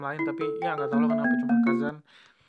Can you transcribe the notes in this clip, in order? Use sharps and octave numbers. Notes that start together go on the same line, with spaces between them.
E4
A4
G5
A4
A#3
E5
B3
A#3
F4